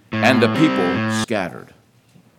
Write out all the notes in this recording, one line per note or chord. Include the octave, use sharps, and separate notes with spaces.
A2
G3 C4
A2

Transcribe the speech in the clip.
and the people scattered.